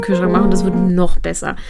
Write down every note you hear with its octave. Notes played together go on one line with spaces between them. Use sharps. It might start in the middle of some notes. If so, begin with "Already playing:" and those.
Already playing: A#4
C5
G#3
A#3
A#3